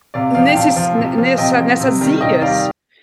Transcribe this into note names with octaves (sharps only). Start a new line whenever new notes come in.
C3 D5 F5
F3 D5 F5
G5
C3 F5 A5
F3
C3
F3
C3 D#5 G5
F3
C3
D#3 G3
C3 D#5 G5
D#3 G3 D5 F5